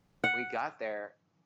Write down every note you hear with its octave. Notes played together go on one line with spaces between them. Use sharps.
F#5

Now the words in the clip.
we got there,